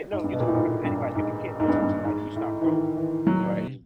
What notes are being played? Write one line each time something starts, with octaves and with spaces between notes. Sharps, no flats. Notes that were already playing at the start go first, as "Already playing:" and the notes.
G#2
G2
B2
A#2
A2
G#2
G2
G#2
G#2
G2
G#2
G2
G#2
A2
E3
D#3
E3
F#3